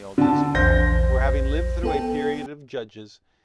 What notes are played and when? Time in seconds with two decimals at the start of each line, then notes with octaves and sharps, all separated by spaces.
0.18 D3 A5
0.55 A#1 E2 C5 G6 A#6
1.83 B3 A4 G5